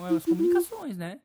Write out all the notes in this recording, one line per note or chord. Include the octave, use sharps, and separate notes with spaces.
E4
E4
E4
F4